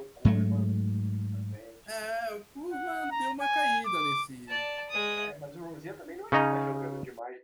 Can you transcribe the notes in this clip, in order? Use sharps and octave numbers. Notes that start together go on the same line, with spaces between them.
G#2 F#3 A3
F#5
A#5
G#5
D6
D5 A5
G#3 D#6
C#3 C#4 D#4 D#5 A#5